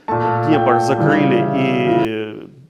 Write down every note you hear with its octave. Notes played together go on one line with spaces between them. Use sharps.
A#2 A3 A5
G5
C#3 E3 G3
E5
C#3 E3